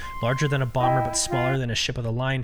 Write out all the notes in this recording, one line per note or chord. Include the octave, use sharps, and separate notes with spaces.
C6
E4 D#5 G5
F4